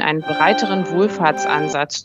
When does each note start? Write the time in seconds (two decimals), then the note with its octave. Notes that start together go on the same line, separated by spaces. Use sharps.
0.22 F3 D4 G5
0.78 G3 C4
1.33 G3 C4 G5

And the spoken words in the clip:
einen breiteren Wohlfahrtsansatz